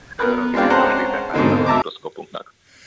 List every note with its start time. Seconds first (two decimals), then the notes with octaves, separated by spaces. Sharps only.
0.19 B3 A#4 B4
0.54 G#3 C4 D4 F5 G5
0.70 C#4 C5 F#5 A5 A#5 C6
1.33 G#2 B2 D3 C4 D#4
1.51 A#3
1.66 E5 A5 A#5 D6